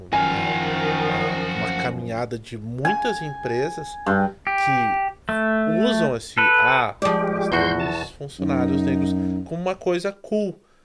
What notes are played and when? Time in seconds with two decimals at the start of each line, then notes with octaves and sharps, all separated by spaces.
0.13 F#2 D#3 F3 F#4 F5 G#5
2.85 G#5
4.06 G2
4.47 G4
5.29 A3
6.38 A4 B4
7.02 F3 G#3 G4 D5
7.52 E2 B2 F#4 C6 G6
7.79 A5
8.39 F#2 D#4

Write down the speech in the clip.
né, é, uma caminhada de muitas empresas que usam esse ah, nós temos funcionários negros como uma coisa cool,